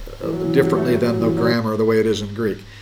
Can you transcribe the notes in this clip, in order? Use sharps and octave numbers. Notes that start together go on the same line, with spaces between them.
E3
F#3
E3
F#3
G3
A3
G3
F#3
E3
F#3